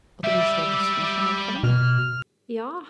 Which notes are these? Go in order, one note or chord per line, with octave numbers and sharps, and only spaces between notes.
G3 D5 E5
B2 F6